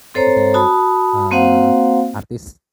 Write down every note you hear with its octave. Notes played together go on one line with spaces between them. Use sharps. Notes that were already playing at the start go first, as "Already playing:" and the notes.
C4 A4 C5 C#5 A#5
F#4 A5 B5 D#6
A#3 C4 F#4 C5 F5 F#5